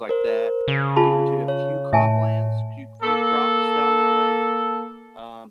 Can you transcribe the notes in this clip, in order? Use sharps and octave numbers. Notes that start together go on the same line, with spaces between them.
A#4 C5
C#3
F4 G#4 A5 B5
C#5
A2 E5 G#5 A5
A#3 A4